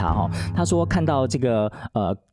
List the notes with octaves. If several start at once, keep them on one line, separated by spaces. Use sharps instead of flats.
E2 G2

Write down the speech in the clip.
查哈，他说看到这个呃，